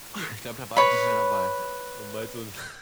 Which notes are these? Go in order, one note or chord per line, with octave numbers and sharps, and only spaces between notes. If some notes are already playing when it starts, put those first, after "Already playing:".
B4 C#5 B5